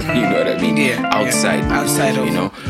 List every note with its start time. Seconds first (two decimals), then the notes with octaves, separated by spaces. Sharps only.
0.09 E3 E5
0.23 C4 F5
0.36 E5
0.44 E3
0.62 A3 D5
0.80 E3
0.98 C4
1.04 F5
1.15 D3 E5
1.33 A3 D5
1.44 G4
1.52 D3 A4
1.70 D4 F4
1.87 D3
1.96 A4
2.05 A3
2.22 D3 C5